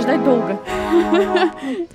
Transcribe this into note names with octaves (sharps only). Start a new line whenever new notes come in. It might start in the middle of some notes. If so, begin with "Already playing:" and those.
Already playing: E3 G#3 C4 E4 G#4
G#3 D#4 F#4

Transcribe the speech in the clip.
ждать долго. Ну,